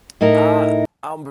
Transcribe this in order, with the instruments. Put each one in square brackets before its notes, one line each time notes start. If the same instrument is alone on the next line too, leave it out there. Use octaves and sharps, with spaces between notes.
[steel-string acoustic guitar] A2 D#4 E4 A#4